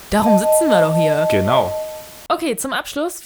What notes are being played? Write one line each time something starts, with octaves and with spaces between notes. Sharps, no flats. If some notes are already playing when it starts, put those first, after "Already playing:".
D#5 A5